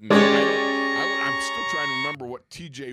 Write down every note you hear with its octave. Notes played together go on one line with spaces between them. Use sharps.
G#3 C#4 G4 C#5 D5 A#5 C#6